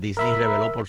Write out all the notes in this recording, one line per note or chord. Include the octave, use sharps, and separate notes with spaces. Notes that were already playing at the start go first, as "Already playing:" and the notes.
A#4 E5 B5